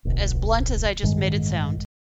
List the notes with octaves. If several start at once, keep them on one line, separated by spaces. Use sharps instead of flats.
D1 B1
A1 G2 D#3 G#3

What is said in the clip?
as blunt as I just made it sound.